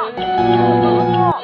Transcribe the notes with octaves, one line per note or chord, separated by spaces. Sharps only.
F#3 F#5
A#2 G#5
B3
A#2
F3 G#5